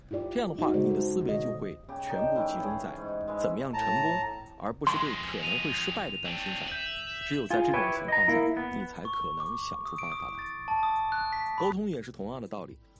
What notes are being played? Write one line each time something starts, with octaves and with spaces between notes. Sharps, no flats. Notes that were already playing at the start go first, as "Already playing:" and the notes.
E4 F4 G4 D5
D#4 F#4
C#3 G#3 D#4 F#4 C5 D5
A4 C5
B2 D#3 C#5 D#5
C#3 G4
D#4 D5 G5 A5
A2 E3 C#4 G5
C#4 G#4
G#2
E3 G#3
A2 A5 A#5
F2 G#3 C6
D#7 F7
C4 D4
E5 G6 F#7
F4 G#4
E4 G4 B4 C#5
D#5 A#5
A#3 E4
B3
C#6
D6
D#6
D7
D#6
A6
A5
D#6
F#6
B6
B5